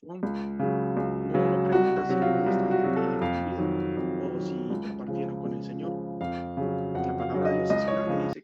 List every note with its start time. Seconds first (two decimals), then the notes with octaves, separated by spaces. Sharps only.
0.23 C#2
0.59 C#3 F#3
0.97 C#2
1.34 C#3 F#3
1.72 C2 F#4
1.96 F#4
2.09 C3 F#3
2.22 F4
2.46 C2
2.71 F#4
2.84 C3 F#3
2.96 A4
3.21 F2 F5
3.58 D#3 F#3
3.97 F2
4.34 D#3 F#3
4.70 C#2
5.08 C#3 F3
5.45 C#2
5.82 C#3 F3
6.21 F2 F5
6.57 C#3 F#3
6.94 F2 F#5
7.20 F5
7.32 C#3 F#3
7.45 D#5
7.70 C#2 D#5
7.88 C#5
8.07 C#3 F3